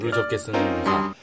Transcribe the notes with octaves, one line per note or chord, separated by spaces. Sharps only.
D5 F6
C4 C#4 D#4 F4 A#4
F#2 G3 D4 C6 D#6